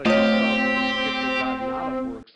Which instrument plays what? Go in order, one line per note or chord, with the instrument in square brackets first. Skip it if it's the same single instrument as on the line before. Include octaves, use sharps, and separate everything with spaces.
[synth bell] A3 C#5 [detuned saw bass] C4 [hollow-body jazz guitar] F4 D#5 [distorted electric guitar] G4